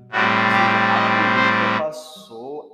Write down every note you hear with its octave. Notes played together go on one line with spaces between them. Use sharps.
A2 G3 C4 F#4
G4
D#5
C5